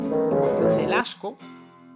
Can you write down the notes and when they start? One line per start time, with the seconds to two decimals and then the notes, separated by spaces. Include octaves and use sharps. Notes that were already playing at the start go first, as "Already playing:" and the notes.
Already playing: A3 B3 C#4
0.11 D#3
0.31 C#3 G#3
0.46 B2
0.61 A2 A3
0.76 B2 F#4